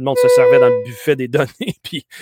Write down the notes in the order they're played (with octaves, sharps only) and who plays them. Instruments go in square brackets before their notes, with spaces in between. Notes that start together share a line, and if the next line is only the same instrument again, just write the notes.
[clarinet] B4